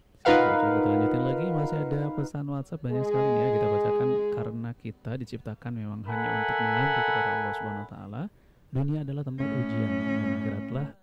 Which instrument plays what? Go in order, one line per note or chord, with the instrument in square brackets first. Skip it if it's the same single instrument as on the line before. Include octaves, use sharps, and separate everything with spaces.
[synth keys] D#4 F4 A#4 B4 F5 F#5
[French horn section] G#3 G#4
[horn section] A4 A#4 E5 F#5 G#5 B5
[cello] A2 C#4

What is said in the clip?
Siap, siap, siap. Kita lanjutin lagi. Masih ada pesan WhatsApp banyak sekali nih ya. Kita bacakan karena kita diciptakan memang hanya untuk mengabdi kepada Allah Subhanahu wa taala. Dunia adalah tempat ujian dan akhiratlah